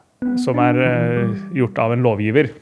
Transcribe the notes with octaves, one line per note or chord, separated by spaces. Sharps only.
B3
D4
E3
G3